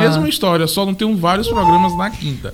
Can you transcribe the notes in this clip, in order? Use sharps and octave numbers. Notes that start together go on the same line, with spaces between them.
A#4
A#5
A5